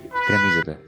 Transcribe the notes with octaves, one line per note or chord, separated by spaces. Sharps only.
B4